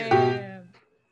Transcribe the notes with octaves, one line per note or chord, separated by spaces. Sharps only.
B2 G4